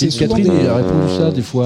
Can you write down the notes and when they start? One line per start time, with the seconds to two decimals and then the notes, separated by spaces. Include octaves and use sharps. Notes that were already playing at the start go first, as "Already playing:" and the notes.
0.14 A#2
0.47 F#2
0.80 F#2